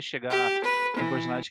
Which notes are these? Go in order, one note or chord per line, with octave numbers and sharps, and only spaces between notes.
G4
B4
E3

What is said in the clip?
chegar um personagem